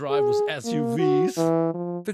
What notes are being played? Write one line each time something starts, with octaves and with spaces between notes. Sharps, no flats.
G#4
A#3
F#4
E3
F3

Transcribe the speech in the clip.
Für